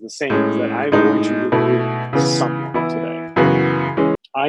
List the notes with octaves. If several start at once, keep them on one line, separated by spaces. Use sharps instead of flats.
A2 G#3 C#4
A2 G#3 D#4
B2 A3 E4
C#3 E3 B3
E3 B3 E4
F#2 C#3 E3 B3 F#4
E3 G#3 C#4